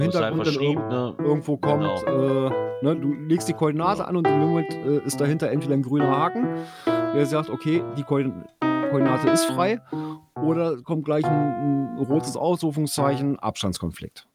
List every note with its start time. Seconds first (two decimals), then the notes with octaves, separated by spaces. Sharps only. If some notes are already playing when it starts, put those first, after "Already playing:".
Already playing: C#5
0.32 E3
0.76 A2
1.19 E3
1.63 A2 C5
1.85 C5
2.07 E3 C#5
2.28 C5
2.50 A2 B4
2.94 E3
3.38 A2
3.82 E3
4.25 A2 G4
4.69 E3
5.12 C3
5.55 E3
5.99 C3 F#4
6.43 E3
6.87 A#2 E4
7.75 A#2
8.61 C3 D#4
8.83 C#4
9.00 E4
9.05 D#3 D#4
9.27 E4
9.48 C3
9.92 D#3
10.36 B2
11.23 B2 F4
12.10 B2
12.98 B2